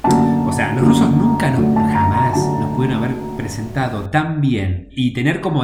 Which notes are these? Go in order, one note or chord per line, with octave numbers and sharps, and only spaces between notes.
F#2 D3 F#3 A#3 A5
F#2 D3 F#3 A#3
D2 D3 F#3
A5
A#5
A#5
D3 F#3 A5